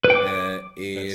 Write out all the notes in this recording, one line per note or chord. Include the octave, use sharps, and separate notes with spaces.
B4
G5
D6